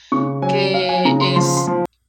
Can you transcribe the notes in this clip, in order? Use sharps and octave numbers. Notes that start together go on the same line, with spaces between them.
C#3 C#6
F#3 G#5
F#3 F5
G#5
C#3 A#5
C6
F3 C6
C6
F3